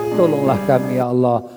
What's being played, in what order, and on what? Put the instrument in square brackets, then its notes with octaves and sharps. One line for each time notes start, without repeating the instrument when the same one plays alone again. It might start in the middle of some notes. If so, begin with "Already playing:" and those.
Already playing: [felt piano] A#2 [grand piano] G#4
[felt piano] G#3 D4
G3
D4 G#4